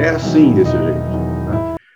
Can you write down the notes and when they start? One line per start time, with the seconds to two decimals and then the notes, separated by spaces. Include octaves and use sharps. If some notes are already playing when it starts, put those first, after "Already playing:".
Already playing: E1 E4
0.22 E2 D#3 F#3
0.65 E1 D#4
1.09 E2 D#3 F#3
1.53 E4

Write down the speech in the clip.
é assim, desse jeito. Né?